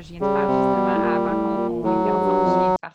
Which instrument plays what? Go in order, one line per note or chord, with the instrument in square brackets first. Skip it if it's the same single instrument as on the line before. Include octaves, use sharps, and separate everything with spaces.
[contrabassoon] C#3 [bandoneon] G3
[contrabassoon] C3
B2
A2
A#2
A2
A#2
[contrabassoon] A2 [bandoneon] F#3
[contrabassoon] G#2
G#2
G2
F2